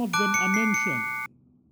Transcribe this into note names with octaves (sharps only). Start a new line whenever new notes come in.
A5 D6 F#6 D7
C#7
C7
C#7